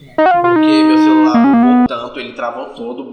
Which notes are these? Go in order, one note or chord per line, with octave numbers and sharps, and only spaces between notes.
D#4
F#4
F4
F4
D#4
A#3
C#4
A#3
B3